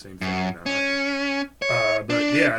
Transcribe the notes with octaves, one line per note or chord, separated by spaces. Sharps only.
F#2
C#4
C#5
D4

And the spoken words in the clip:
same thing or not. Uh, but yeah,